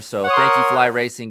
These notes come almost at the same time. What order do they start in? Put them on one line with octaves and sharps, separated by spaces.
F#5 C#5 D#6 C6 A#4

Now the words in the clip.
So thank you, Fly Racing.